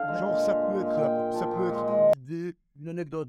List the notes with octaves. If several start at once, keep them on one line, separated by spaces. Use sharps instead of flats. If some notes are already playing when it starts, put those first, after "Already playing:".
Already playing: D3 F5
G#3
A#2
A#2
G#3
A#2
A#2 G5
A#2
F3
A#2
G#3
G#3